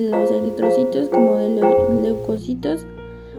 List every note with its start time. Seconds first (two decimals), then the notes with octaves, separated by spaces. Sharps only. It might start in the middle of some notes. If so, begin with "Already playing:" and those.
0.13 F4 G#4 C5 F5 A#5
0.62 F4 G#4 C5 F5 A#5
1.12 F4 G#4 C5 G5 A#5
1.61 F4 G#4 C5 G5 A#5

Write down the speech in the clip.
los eritrocitos como de los leucocitos